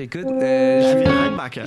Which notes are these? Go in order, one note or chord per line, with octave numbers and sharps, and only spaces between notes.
C4
C#4 C#5